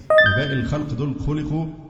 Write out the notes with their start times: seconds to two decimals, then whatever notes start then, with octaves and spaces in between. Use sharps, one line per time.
0.10 D#5
0.18 A6
0.26 G6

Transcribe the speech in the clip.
وباقي الخلق دول خلقوا